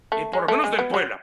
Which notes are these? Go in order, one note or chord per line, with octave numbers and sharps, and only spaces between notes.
A3
G#3
A3
G#3
B3
F#3